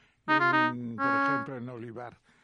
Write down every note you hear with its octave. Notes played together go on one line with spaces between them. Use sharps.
D#4
F4
D#4
C#4